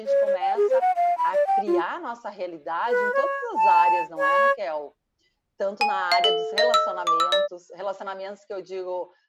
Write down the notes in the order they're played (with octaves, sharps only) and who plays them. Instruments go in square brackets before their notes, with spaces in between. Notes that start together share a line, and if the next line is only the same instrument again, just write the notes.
[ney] C#5
C#5
G5
G#4
C5
F#5
F5
B5
D5
G5
F4
[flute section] B4
C#5
A5
C#5
[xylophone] G#5
F5
A4
D#5
E6
D6
E6
D5